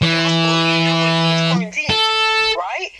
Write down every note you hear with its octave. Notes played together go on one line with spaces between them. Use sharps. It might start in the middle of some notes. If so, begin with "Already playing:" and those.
E3
A4